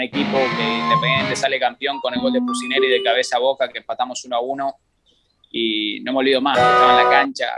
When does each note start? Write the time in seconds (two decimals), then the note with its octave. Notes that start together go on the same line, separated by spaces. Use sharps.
0.13 D#2 G#2
0.34 A#2 A3 C6
0.51 D#2
1.16 C#2 G#3
1.93 A#5
2.16 B3
2.48 D6
2.62 D#7
2.77 G4
2.92 F#7
6.55 E3 F#3 B4 D5 D#5 F#5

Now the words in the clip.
equipo que Independiente sale campeón con el gol de Pusineri de cabeza a boca, que empatamos 1 a 1. Y no me olvido más, que estaba en la cancha